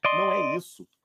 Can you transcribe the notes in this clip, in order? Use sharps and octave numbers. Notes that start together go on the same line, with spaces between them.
D5 D#5 C6